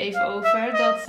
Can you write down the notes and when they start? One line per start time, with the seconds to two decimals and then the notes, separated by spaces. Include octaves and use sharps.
0.15 F5
0.45 E5
0.74 D#5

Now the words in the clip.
even over. Dat